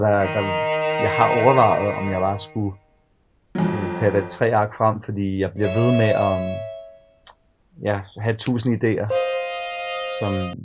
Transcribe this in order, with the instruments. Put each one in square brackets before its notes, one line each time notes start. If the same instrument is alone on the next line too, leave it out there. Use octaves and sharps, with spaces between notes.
[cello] D#3 D#4
[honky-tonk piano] F2 F#3
[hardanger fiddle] C#5 E5
[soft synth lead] C5 [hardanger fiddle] D#5 F5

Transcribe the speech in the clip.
der, der, jeg har overvejet, om jeg bare skulle øh, tage det tre ark frem, fordi jeg bliver ved med at um, ja, have tusind idéer. Som,